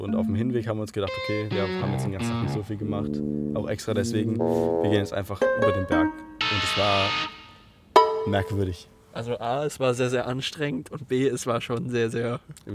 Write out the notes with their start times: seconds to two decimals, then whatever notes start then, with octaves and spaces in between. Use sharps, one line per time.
0.08 A3
1.08 C5
1.52 F#3
1.81 C2
2.20 A#2
2.43 C#2
2.81 D2
3.89 A#2
4.39 E2
5.41 C5
5.62 C#5
5.92 D#4
6.41 D#4 A4
7.96 A4 D#5 B5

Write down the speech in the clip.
Und auf dem Hinweg haben wir uns gedacht, okay, wir haben jetzt den ganzen Tag nicht so viel gemacht. Auch extra deswegen. Wir gehen jetzt einfach über den Berg. Und es war merkwürdig. Also A, es war sehr, sehr anstrengend und B, es war schon sehr, sehr Es